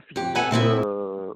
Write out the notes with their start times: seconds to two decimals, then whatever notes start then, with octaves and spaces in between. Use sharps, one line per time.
0.16 F2 G4
0.35 B2 B3 A4 E5 F#5 G#5
0.51 A#2 C4 E4 E5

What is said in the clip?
physique euh,